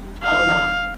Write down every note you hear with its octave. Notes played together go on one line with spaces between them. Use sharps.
F5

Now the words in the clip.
a amar,